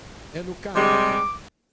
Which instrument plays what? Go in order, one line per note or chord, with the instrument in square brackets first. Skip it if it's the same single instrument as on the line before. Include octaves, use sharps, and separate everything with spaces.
[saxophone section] C3 G3 G#3 [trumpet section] D6